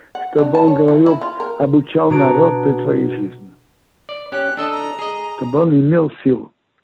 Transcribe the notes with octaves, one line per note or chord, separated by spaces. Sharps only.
F#5
D4
A5
C#5
E3
E4
F4
A#4
B2 D4 F#4 A#5 G#6 D7
D5
C#4 G4 F#6
D4 A4 D#5 E6
A#5
G#4 D#5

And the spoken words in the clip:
чтобы он говорил, обучал народ при твоей жизни. Чтобы он имел силу